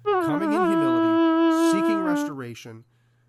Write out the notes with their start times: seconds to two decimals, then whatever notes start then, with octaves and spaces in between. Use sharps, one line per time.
0.07 G#4
0.14 F#4
0.23 E4
0.31 D4
0.40 E4
0.48 D4
0.57 F#4
0.67 E4
2.07 D4